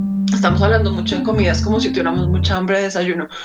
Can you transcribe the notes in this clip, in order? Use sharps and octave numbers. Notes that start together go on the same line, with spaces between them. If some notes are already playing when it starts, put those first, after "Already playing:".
Already playing: G3
F2 D3 A3
D4
C4
A#3
E2 C3 A3
C4
F2 D3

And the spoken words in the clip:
estamos hablando mucho de comidas como si tuviéramos mucha hambre de desayuno,